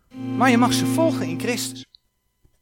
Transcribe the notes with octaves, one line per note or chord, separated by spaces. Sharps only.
A#2 C4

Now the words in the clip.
Maar je mag ze volgen in Christus.